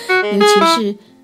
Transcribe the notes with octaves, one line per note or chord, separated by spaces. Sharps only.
F#4
G#3
G#4
E4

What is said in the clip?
尤其是